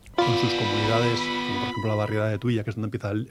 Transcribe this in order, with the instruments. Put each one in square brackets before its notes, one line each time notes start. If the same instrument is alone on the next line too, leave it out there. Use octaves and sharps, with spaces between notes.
[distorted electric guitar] B3 D5 [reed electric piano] F4 [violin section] B5